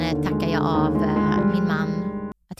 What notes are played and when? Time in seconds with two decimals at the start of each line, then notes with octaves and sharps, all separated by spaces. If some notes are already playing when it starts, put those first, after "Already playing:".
Already playing: D#2
0.11 D3
0.31 G#3
0.53 D3
0.74 D#2
0.95 G#3
1.16 G#3
1.37 G3